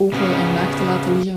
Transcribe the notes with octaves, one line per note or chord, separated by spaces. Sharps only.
C#3 B3 C#4